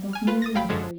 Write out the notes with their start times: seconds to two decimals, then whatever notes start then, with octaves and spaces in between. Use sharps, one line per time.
0.13 G#5 F6
0.27 F4 B4
0.42 D#6 A6 A#6
0.54 A1 F#3 F5 G5 B5
0.69 F#2 D3 F3 F#3 G#3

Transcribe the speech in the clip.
contenu. Donc, il